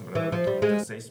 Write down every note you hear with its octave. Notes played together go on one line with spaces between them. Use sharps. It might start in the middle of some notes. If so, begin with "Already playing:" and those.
E3
F3
G3
G#3